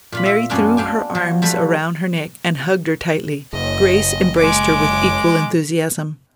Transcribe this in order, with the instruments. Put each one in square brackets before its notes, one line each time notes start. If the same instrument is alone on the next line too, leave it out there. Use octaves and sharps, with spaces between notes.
[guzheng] A#2 F4 B5
E5
F#2 A#3 B3 C#4 D4 F4
D4 F5 G5 G#5
F3 F#3
F3 G3 A3 B4
[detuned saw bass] F#1 [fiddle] D#5
[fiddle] G#3 D6